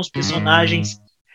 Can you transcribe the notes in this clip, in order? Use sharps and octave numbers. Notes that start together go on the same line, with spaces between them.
C#3
G2
D#3
G#2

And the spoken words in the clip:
os personagens.